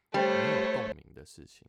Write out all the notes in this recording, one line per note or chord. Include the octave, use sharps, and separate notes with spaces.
G3 A3 C5 C#5